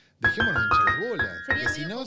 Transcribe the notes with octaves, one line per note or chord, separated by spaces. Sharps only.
G#6
G6
F6
D#6
A#6
G#6
A#6
G#6